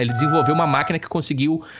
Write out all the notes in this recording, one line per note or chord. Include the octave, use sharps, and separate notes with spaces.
F#5
E5
F#5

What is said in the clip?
Ele desenvolveu uma máquina que conseguiu